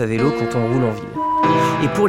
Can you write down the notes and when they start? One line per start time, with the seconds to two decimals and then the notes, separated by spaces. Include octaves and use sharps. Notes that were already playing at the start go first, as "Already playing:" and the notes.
0.18 A#3 F4
1.16 D#4 B5
1.43 A2 C3 E3